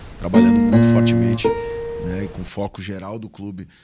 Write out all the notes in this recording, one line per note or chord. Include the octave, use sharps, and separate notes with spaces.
A#3
A#2
A#4